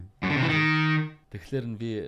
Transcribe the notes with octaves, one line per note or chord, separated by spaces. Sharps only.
F#2
D3
C3
E3
D#3